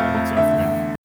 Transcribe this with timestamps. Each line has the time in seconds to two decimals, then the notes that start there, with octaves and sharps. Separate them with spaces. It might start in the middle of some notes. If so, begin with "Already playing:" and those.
Already playing: F2 A3 F5
0.15 A3
0.37 D3 E5
0.60 E2